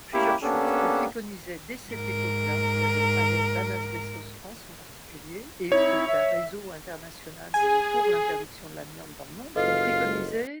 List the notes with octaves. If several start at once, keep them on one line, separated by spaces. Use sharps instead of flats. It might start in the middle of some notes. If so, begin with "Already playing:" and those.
A#3 C#4 E4 G4
A#3 B3 C#4 D4 G4 A4
G#2 A#4
C4 D#4 E4 C#5
E5
G#4 G#5
F#1 F4 A4 B4 D#5 F5